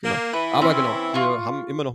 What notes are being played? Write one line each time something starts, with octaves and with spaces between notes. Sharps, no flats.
A#3
E3 E4 B4
C4 C#4 D6
F4 C#6